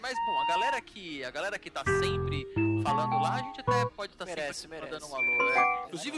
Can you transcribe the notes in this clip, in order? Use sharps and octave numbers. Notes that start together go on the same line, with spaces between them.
A#5
F1 F2 A2 G4 D6 G6 B6
G#2 E4 E7
B2 G#3 A5 C#6
G5
A#2 G3 B4 B5 C#6
D7
B4 C6
F#5 G5 D6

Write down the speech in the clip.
mas bom, a galera que a galera que tá sempre falando lá, a gente até pode estar Merece, sempre merece, mandando um alô. merece. É. Inclusive